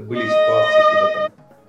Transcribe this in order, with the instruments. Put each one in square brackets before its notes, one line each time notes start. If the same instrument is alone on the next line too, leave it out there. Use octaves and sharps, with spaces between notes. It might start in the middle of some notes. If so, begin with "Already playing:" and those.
[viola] D#5